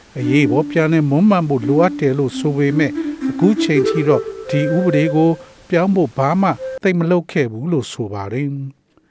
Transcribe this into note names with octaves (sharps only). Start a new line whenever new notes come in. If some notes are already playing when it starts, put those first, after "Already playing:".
D4
D4
C4
D4
E4
D4
C4
D4
E4
G4
A4
G4
A4
C5
C5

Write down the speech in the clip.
အရေးပေါ်ပြန်လည်မွမ်းမံဖို့လိုအပ်တယ်လို့ဆိုပေမဲ့အခုချိန်ထိတော့ဒီဥပဒေကိုပြောင်းဖို့ဘာမှသိမလုပ်ခဲ့ဘူးလို့ဆိုပါတယ်။